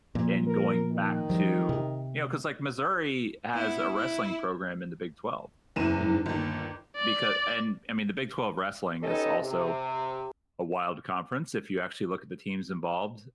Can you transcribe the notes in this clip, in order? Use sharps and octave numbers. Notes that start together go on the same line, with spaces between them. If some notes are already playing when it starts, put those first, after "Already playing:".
A#2 F3
A#4
D#3
F3 G3
C3
B3 E4
E4
F#1 E2 E3 D#7 E7
G1 D#2
D5
C#4 D#4 G4 A4 B4 D#5
C3